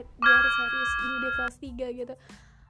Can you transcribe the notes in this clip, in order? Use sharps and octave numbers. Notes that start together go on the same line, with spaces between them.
D6 F6 G#6